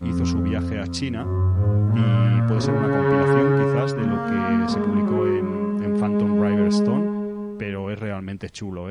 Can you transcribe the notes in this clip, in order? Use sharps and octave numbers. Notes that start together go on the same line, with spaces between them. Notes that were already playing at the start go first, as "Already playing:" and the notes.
Already playing: F2
F#2
G#2
A#2
C#3
A#3
G#3
F#3
G#3
G#3